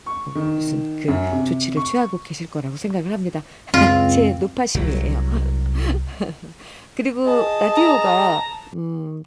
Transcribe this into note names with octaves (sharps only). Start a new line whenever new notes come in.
C#6
D#3
F#2
C3
C#6
C#2 F#2 C4 F4
C2 F#3
G#4 D#5 A5
A#5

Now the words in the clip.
뭐 무슨 그 조치를 취하고 계실 거라고 생각을 합니다. 제 노파심이에요. 그리고 라디오가 음,